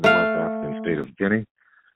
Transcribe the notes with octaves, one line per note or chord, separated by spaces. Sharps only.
A3 F5